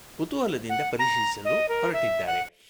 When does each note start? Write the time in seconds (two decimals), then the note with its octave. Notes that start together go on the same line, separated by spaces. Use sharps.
0.69 F#5
0.99 A#5
1.45 D#5
1.69 A#4
1.93 E5
2.26 F#5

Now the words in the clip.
ಕುತೂಹಲದಿಂದ ಪರಿಶೀಲಿಸಲು ಹೊರಟಿದ್ದಾರೆ.